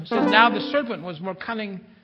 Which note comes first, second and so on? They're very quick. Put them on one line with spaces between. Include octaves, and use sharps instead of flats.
A#3 C4 D4 B4